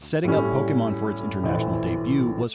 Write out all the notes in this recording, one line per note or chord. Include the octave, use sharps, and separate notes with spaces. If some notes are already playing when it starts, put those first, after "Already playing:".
A2 G3 C#4
A#1 A2 E3